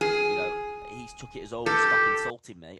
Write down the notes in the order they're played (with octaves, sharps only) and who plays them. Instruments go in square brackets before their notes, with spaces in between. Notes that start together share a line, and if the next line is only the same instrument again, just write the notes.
[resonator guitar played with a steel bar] G#4
[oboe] G4 [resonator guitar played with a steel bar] A4